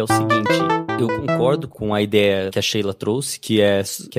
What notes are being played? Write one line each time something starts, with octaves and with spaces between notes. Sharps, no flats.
A2 G4
D5
B4
E3 C5
G4
A4
A2 G4
B4
E3 E5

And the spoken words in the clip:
é o seguinte: eu concordo com a ideia que a Sheila trouxe, que é que